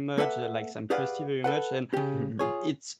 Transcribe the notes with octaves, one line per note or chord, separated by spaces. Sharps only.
A#3 A4 B4 E5 F#5
G4 G#4 B4 D5 F5 F#5
A4 B4 F#5
C#3 G4
F4 G#4 C#5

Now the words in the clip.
much. They like Sam Presti very much, and Mhm. it's